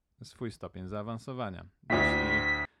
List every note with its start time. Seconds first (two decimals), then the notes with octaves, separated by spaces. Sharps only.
1.90 D2 A2 B6